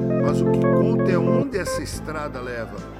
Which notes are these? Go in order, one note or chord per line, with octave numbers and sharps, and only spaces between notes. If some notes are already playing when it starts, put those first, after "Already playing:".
Already playing: C3 F3 A3
D#5
C#5
A4
C#5
C5
C#5
C5
C5